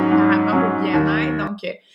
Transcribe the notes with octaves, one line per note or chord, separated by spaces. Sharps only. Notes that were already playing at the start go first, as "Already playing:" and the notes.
Already playing: G#2 F#3 C#4
G#2
F#3 C#4
D#2